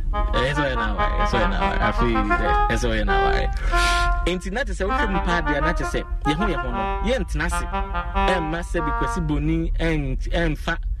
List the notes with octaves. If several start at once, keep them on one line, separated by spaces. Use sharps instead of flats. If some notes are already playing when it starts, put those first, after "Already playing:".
G#3
A#3
D4
A#3
G#3
G#3
G3
F3
G3
G#3
A#3
C4
F4
G#4
G4
F4
C4
D4
G3
A#3
D4
D#4
F4
G#4
F4
F4
G3
F3
G3
F3
G3
A#3